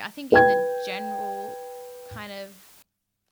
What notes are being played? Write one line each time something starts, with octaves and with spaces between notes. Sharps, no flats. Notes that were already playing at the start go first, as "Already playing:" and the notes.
B4 G5 G#6